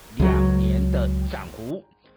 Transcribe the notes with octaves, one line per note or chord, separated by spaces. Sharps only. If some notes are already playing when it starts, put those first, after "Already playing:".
C#2 F#3